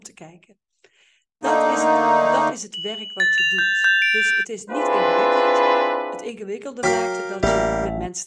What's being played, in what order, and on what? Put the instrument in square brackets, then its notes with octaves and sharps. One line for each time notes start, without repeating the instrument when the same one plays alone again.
[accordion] D3 A3 A#3 D#4
[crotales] F#7
A6
F7
G6
G6
D7
[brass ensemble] C4 D4 E4 F4 G#4 B4
[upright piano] F#3 G5 B6 [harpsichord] A#4 F5 D6
[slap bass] A1 [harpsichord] G3 A#3 [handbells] E5